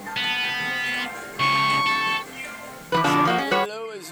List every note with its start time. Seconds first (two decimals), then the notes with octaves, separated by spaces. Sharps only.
0.17 B3
1.40 C#2 C#3 C#6
1.87 A4
2.92 E3 G3 B4
3.04 F2 B2 D3 G#3 D4 F4
3.25 F3 A#3 F#4
3.38 C#4
3.51 G3 F#4 B4 C#5